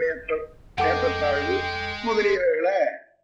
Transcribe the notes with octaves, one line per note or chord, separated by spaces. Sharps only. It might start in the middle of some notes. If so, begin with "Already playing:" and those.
F2 G#3 A4 F#5 G5 D6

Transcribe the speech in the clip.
ஏற்ற ஏற்றத்தாழ்வு. முதலியவைகளை